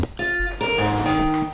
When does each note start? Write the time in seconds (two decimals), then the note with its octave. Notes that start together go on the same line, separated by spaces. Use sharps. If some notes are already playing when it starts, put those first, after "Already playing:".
0.19 F4
0.61 A#4
0.78 G#2
1.06 D#3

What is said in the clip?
да.